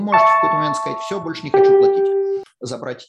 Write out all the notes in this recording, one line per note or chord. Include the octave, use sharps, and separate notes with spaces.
E5 A5 C#6
G4